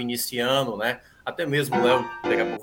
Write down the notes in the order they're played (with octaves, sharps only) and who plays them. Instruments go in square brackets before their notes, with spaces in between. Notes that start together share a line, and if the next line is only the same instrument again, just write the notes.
[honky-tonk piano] G3 B3 F4 F#5 A#5
A5 A#5 D6 G6
F3 B3 D4 F4